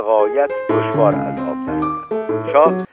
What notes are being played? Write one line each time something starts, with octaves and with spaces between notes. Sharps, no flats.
G#4
C5
A2
D3
C#2
C4
D#2
D6
A3
A2
B4
F#3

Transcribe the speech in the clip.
قایت دشوار از آب درآمد. شاه